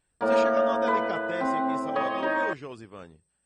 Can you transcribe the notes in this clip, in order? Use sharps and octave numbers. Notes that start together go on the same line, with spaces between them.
A2 A#3
B4
C4
C#5 D#5
D#4